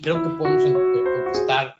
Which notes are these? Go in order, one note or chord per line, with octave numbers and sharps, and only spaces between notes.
E4
F#4
C#5
C5
F#4
G#4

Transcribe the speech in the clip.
creo que podemos eh, contestar